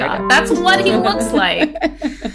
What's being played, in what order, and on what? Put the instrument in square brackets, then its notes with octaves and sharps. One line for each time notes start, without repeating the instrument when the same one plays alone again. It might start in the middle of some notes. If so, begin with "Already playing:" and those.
[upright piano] G3 [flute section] C6
[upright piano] A#3
F4
[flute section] D5
[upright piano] A#2
[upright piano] A3 [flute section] C5
[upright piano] E4 [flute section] C5